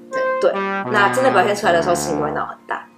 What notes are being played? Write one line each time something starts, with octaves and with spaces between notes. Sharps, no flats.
C5
G3
B2
D2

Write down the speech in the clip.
对对，那真的表现出来的时候，事情都会闹很大。